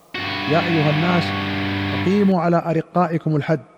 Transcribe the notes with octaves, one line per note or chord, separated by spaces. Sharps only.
G2 F#4